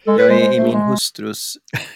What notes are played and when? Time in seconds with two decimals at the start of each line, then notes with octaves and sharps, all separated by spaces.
0.07 G#3 A4
0.18 B4
0.29 G#3 C5
0.40 G#3
0.57 A3
0.73 G#3